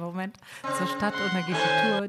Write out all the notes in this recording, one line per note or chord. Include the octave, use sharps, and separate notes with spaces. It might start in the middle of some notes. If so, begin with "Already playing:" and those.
C#3 C4
F#5 C6
D#3 C#4 A4 C5 G#5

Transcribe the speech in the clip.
Moment zur Stadt und da geht die Tür,